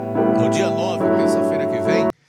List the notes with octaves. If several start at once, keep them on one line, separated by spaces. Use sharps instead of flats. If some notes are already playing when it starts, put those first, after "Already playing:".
Already playing: A2 G3 B3 E4
A2 G3 B3 E4
G2 F#3 A3 E4
F#3 A3 E4